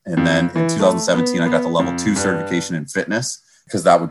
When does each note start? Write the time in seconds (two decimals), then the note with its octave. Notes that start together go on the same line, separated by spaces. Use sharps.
0.17 F2
0.56 E3
0.80 A3
1.14 B3
1.46 B3
1.79 F2
2.16 G2